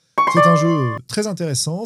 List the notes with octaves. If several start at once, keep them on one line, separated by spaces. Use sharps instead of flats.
C#6
C6
D5